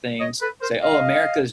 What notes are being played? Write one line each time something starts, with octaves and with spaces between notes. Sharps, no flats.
C#5 D#5
A4 B4
A#4 C5
D#5 F5